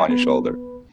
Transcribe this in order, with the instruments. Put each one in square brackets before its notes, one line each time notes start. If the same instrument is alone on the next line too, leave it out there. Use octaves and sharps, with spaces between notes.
[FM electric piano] B3 B4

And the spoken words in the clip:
on your shoulder.